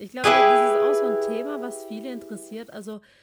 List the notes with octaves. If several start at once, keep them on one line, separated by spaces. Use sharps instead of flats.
E4 G4 G#4 B4